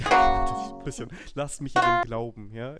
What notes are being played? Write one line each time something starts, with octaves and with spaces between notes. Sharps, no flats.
G#4
C#3 F#3 A#3 F#4
F#4
F4